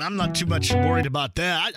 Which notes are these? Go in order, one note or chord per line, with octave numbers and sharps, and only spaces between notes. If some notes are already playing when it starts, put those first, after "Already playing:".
E3 F#3
F#2 B2
F#2 B3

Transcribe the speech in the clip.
I'm not too much worried about that.